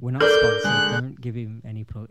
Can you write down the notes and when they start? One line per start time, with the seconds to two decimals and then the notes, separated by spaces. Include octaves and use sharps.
0.21 D4 A4 A#4 D5 G6
0.64 D3 G#3 F#6